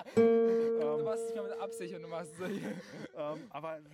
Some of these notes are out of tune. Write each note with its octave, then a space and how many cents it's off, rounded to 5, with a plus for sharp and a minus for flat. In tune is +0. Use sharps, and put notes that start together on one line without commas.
A#3 -30